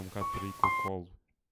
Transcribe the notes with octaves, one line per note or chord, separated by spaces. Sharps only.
C#6
C6